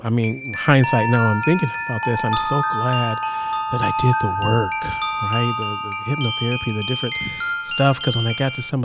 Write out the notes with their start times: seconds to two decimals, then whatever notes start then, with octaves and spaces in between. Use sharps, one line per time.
0.24 D7
0.54 A6
0.84 A#5
1.13 F6
1.43 D#7
1.74 A6
2.03 A5
2.33 D#6
2.63 G6
2.93 F7
3.23 A5
3.53 D#6
3.83 A5
4.13 G6
4.42 F7
4.72 D7
5.02 D#6
5.33 F7
5.62 F7
5.92 D7
6.21 G7
6.52 D#7
6.82 G7
7.12 C7
7.40 F6
7.71 F7
8.01 G7
8.30 D7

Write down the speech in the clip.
I mean, hindsight now, I'm thinking about this. I'm so glad that I did the work, right? The, the, the hypnotherapy, the different stuff. Because when I got to some